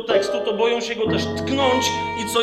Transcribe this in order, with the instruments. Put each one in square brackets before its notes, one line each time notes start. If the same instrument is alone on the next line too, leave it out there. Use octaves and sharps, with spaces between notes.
[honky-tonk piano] G4 G#4 D#5 [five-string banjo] C5 D5
[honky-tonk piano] F#1 E3 A#6
[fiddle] A#4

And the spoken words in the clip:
tekstu, to boją się go też tknąć i co